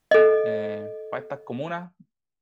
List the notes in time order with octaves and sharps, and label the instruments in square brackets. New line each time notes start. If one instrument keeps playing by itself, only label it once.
[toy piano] A4 D#5